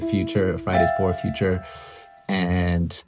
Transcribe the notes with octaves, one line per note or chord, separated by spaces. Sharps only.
E4
E5 F5 G5 A6